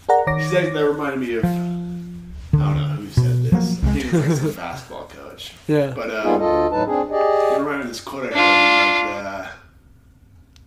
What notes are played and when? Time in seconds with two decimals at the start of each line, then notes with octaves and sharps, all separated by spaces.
0.09 G#4 A#4 D5 F#5 A#5
0.27 D#3 C#5 D6 A#6
1.43 F3
2.53 D3
3.17 B2
3.52 F3 F#3 A#3
3.82 C2 G#3
6.23 G3 A#3 B3 D#4 F4 G#4
6.39 D2 F4 A4 D#5
6.72 E2 A2 F#3 D#4 B4 A5
6.87 C4 D4 G#4
7.11 G4 G#4 D5 D#5
8.32 D4 F4